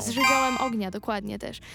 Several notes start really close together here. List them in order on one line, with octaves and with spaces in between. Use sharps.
A#5 C6 G5 D#6